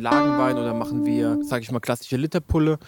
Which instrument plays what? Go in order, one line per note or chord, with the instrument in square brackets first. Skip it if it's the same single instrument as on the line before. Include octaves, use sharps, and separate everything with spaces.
[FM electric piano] D4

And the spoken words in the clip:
Lagenwein oder machen wir, sage ich mal, klassische Literpulle.